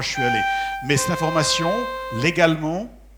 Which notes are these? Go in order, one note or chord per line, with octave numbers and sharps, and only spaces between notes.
G5
C5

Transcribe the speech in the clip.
je suis allé. Mais cette information, légalement,